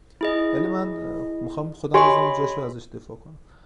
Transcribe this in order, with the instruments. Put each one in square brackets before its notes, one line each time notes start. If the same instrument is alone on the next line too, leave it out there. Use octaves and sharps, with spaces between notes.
[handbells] E4 G#4 D#5
[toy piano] G4 G#5 C6 [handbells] C#5 D#5 B5